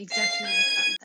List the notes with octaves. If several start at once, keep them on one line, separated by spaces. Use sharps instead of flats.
F5 C7
G#6 D#7